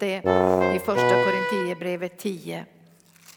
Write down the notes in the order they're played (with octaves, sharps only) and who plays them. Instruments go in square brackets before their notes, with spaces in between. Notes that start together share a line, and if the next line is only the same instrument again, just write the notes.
[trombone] F#2 [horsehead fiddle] A4
[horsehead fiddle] C5
[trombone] B2 [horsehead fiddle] B4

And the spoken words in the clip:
det i första Korintierbrevet 10.